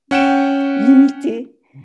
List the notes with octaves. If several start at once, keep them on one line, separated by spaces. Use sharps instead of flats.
C#4 F#5 G5 E7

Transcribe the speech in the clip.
limité